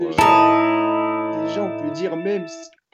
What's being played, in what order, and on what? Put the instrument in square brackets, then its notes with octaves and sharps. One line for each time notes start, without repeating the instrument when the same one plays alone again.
[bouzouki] A2 D#4 [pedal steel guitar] E4 A5